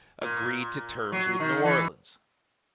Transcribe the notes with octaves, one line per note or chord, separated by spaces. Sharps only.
A#2
F#3
D#3
E3